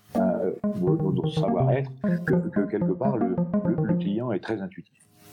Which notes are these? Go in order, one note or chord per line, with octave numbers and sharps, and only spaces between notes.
A#3
G#3
D#3
D#3
C3
D#3
D#3
A#3
C3
G#3
F3
D#3
F3
G#3
F3
G#3
A#3
F3
G#3
F3
D#3
F3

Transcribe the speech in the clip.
euh notre savoir-être, que, que, quelque part le, le, le, client est très intuitif.